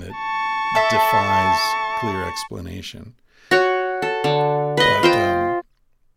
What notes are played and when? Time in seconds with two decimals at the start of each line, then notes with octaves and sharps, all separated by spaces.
0.16 A5 C#6
0.75 A4 E5
3.51 F#4 C#5
4.02 A4
4.24 D3
4.77 B4 D#5
5.03 F4 C5 G5